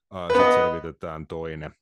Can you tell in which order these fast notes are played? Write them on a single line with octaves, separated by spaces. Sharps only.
B4 B3 D#5